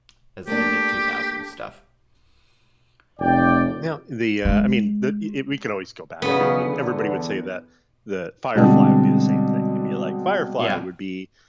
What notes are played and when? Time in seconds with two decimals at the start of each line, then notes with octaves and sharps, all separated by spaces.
0.47 A3 A#3 D4 G4
3.20 F1 D5 G5
4.45 G#3
6.22 B1 E2 C#3 B3
6.65 E2 D3
8.55 B2 D3 G3 G#3 C4 D4